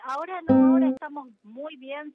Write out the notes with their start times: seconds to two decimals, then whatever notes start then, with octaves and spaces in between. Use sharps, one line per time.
0.49 C4